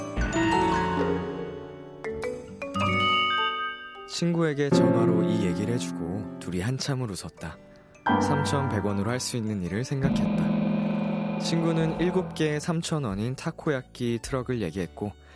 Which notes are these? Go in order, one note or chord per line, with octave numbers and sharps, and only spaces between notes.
A1 A#2 D3 G3 F#6
F2 E4 A#5
C6 F#6 G#6
C#4 G#4 A#4
D#6
C#7
F#7
F7
G6
C3 F3 C#4
G2 A#3 B3 G5 B5 G6
E3 G#3 A#3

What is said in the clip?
친구에게 전화로 이 얘기를 해주고 둘이 한참을 웃었다. 3,100원으로 할 수 있는 일을 생각했다. 친구는 7개에 3,000원인 타코야끼 트럭을 얘기했고,